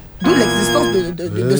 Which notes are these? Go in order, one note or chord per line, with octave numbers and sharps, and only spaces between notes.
A#2 E3 B3 F4 G#6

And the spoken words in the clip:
D'où l'existence de, de- de- de Euh.